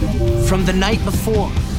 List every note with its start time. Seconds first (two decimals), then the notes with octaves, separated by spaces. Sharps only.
0.01 G#2
0.07 G#3
0.13 E2
0.19 A#2